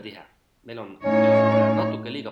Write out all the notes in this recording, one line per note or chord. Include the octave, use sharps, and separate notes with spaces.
A2 C#4 D#4 C#5